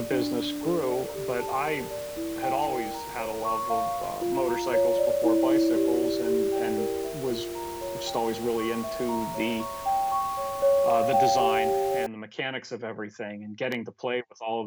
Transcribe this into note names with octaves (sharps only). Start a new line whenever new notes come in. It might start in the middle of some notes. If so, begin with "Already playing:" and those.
Already playing: D5
D4
D4
A4
D5
G4
A5
A#4
D5
E4
G5
A#4
A#5
C#5
C#6
F5
F5
F4
A#5
C#5
D5
E4
E4
G4
D5
G4
G5
A#4
E5
F4
A#5
C#5
G5
A#4
C#6
E5
A#5
C#5
C#6
G5
C#6
C#5
C#5
F5
G5
G4
G4
C#5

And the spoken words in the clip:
business grew. But I had always had a love of uh, motorcycles before bicycles, and and was just always really into the uh, the design and the mechanics of everything and getting to play with all of